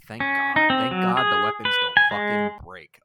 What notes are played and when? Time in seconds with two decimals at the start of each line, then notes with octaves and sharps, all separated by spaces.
0.20 C#4
0.56 D#4
0.70 C4
0.91 F#3
1.17 G#4
1.65 B4
1.97 G#5
2.11 G#3